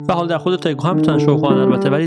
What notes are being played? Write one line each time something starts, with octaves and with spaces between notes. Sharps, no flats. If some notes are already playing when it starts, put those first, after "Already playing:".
Already playing: D3
D#3
D3
D#3
G3
G3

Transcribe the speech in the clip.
و حالا در خود دکا هم می‌تونن شو کنن البته ولی